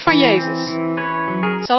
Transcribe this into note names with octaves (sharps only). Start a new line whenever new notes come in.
E3
C4
E3
C#4 B4 C#5
F#3
G#4 A#4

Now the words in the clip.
van Jezus, zal